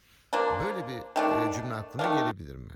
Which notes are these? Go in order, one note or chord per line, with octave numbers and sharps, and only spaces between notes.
F3 A#3 D4
D#3 A3 D4
D#3 A3 D4 F5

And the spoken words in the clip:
Böyle bir e, cümle aklına gelebilir mi?